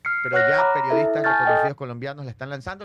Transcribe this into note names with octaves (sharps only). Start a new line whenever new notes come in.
F6 C7 C#7
C#5 F#5 F6 F#6 A#6
A#5 B5 D6 A#6
E4 A4 E5
G#5 A5 C#6 F6 G6 A6
A4 D#5 G5